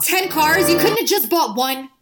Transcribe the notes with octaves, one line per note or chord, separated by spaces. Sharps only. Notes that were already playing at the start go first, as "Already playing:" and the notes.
F2 D#3 D5